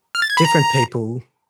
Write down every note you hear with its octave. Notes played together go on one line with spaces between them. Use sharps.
F6
A6
G#6
B5
A#5